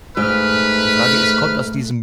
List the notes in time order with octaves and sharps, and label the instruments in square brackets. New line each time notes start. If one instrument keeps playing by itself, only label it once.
[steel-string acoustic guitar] G#2 [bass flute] A3 [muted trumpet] B4 [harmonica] F6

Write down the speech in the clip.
Ja, die Frage ist, kommt aus diesem